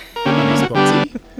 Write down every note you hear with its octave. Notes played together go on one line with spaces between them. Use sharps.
A#4
D3 A#3 C#4 G4
E4
E4
F#4
D3 G3 B3 D4 G4